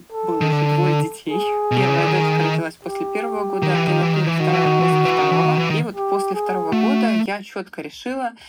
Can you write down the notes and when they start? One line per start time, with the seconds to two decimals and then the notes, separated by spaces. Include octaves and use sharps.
0.12 A4
0.41 D#3
0.52 D3
1.30 G#4
1.71 B2
1.80 C3
1.89 C#3
1.98 D3
2.08 D#3
2.85 G4
3.62 D#3
3.75 E3
3.88 D#3
4.02 E3
4.14 D#3
4.27 E3
4.40 D#3 F#4
4.53 E3
4.66 D#3
4.79 E3
4.92 D#3
5.05 E3
5.18 D#3
5.32 E3
5.45 D#3
5.57 E3
5.70 D#3
5.95 G4
6.34 G#4
6.72 A3 F#4